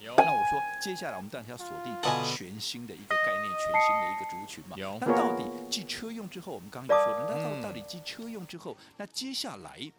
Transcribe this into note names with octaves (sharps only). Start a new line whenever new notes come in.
G#5
F4
B2 D3 A4 D#5 F#5 G#5
D#5
A5 C7 C#7
A#3 B3 F4 G#4 A#4 C#5
A#4 D5 F5 A5 D6 D#6